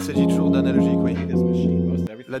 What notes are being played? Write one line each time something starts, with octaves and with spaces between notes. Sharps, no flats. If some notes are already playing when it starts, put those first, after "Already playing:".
Already playing: F#2
F3 G#3 C#4
F#2
F3 G#3 C#4
F2
F3 B3 F#4
F2